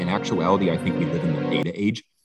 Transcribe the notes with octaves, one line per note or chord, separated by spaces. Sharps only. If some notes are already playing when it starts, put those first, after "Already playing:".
Already playing: E2 C#3 F#3 A#3 A#4 C5
G2 D3 F#3 B3 D4 A#4 C5
B4 C#5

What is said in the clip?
In actuality, I think we live in the data age.